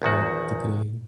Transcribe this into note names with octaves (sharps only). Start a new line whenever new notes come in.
A#1 E2 D#3 F#4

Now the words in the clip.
te krijgen.